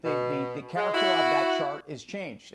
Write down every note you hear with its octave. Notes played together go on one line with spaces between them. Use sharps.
B2
G#3
E4 F#4